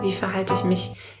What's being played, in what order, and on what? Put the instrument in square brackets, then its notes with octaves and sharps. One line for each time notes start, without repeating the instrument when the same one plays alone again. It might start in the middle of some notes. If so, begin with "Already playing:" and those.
Already playing: [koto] A2 G3 B3
A2 G3 B3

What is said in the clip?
Wie verhalte ich mich